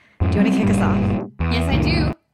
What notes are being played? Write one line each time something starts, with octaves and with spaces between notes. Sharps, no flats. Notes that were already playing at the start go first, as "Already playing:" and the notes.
F2 G#2
F#3 G3 A3 C4
F#1 G2 A#2 G3
E2
C#2 F#2 A#2 D#3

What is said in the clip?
Do you want to kick us off? yes, I do.